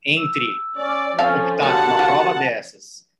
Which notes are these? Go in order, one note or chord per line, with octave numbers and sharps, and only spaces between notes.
E6
C#4 D5
F3 C4 C#4 A4 F5 A5
D3 F#4 G4 A#4 C#5 F#5 A5
F4